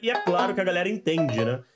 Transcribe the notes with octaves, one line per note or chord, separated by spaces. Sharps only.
G#4
A#4
B3 B4
E5
D#5
C#5